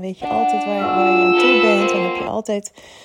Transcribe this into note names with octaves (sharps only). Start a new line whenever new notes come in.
D4 F#5 A5
G#3 F4 F#4 E6
A4 B4
A#3 C4